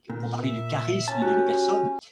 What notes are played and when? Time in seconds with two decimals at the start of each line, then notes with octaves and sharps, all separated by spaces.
0.10 A#2
0.43 E5
1.08 C#4 A5
1.22 F#4 G4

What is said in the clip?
pour parler du charisme d'une personne,